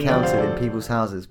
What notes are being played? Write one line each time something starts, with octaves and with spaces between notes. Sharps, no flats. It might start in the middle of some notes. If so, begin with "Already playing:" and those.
D2 C3 F3 D5 G5
C5 F5
A4 D5